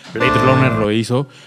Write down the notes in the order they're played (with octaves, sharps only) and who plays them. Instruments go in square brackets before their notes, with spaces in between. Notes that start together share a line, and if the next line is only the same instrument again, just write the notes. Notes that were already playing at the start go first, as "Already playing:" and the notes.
[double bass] A1 A3 [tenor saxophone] D4 [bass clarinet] C5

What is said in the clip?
Blade Runner lo hizo.